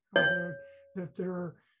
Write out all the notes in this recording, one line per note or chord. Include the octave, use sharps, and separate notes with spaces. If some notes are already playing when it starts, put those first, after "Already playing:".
C#5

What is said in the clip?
They're, that their